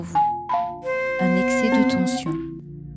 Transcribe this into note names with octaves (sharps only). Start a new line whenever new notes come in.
G#5
F5 A5 B5
C5
B3
C4
E4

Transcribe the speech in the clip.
vous, un excès de tension.